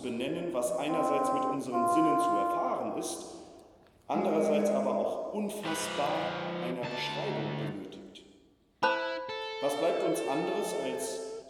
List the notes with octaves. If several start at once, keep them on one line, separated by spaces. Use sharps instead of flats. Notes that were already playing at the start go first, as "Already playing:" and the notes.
C4
F4
G#3
F3 B4
D2 A5
E4 C5 A5 B5
A4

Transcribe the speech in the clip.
benennen, was einerseits mit unseren Sinnen zu erfahren ist, andererseits aber auch unfassbar einer Beschreibung benötigt? Was bleibt uns anderes als